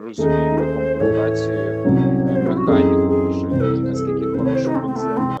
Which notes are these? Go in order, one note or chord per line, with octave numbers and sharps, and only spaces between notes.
D#2 D#3 A3 C#4 D#4 G#4
C5
A2 E3 A3 C#5
C2 C3 F#3 C#4
C#5
C5
E4
F#4
F#2 E3 C4 D#4 G#4 A4
G#4
C2 C3 E3 C5
A4
C5
A4
G#4
A4
C3 D#3 A3 C4 E4 C5
C#5
C5
D#4
C4
C4
A3
C3 E3 G#3 C4